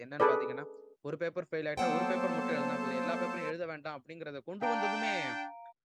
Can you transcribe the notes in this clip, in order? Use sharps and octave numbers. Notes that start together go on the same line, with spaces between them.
G#4 A4 B4 D5
F#3 A#3 B3 A4 C5 F#5 G5 A5
D4 F5 G5 A#5 D7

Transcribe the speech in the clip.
என்னன்னு பாத்தீங்கன்னா ஒரு பேப்பர் ஃபெயில் ஆயிட்டா ஒரு பேப்பர் மட்டும் எழுதினா போதும். எல்லா பேப்பரும் எழுத வேண்டாம் அப்படிங்கறத கொண்டு வந்ததுமே